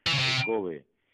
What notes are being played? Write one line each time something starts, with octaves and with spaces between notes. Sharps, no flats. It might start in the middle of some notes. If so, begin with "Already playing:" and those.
E3
C#3
C3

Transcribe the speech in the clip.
el Kobe